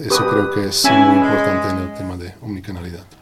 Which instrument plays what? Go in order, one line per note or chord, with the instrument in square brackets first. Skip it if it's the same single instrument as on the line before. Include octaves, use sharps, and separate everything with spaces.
[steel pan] G4 B4 D#6
[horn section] E3 E4 [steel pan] C#4 G#5
[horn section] G#3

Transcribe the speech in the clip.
Eso creo que es muy importante en el tema de omnicanalidad.